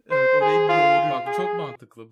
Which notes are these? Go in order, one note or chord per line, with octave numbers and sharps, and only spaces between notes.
C5
G#4
F4
G#4